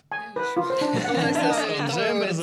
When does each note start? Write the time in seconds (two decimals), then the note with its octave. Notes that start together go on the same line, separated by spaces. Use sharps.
0.12 G#5
0.36 B4
0.57 F4
0.70 C5
0.81 D4
1.04 F#5
1.23 D4
1.38 D4
1.50 D#5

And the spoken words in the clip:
Ježišu, to je, to,